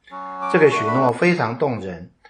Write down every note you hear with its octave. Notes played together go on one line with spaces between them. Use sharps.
F#3 C#4 F#4
D6
C#6
A3 D4 F#4 C#6
B5